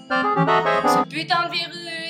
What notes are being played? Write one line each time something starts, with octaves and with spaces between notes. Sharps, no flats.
C4 C5 D5 F6 G6
G#4
C#4 G4
F#4 A4 D#5 E5 A#5 F#6
G#4 C5 C#5 D#5 E5 C#6
B3 C4 D4 G#4